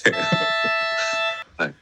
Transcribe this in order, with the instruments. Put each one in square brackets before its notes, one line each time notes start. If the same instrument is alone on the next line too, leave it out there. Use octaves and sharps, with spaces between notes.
[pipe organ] E5 A5